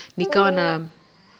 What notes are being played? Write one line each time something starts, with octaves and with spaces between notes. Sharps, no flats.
G4
D4
G4
C#4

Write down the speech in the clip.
nikawa na